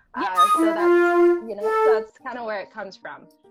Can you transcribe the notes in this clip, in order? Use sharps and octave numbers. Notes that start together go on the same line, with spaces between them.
D#6
E4
F4
A4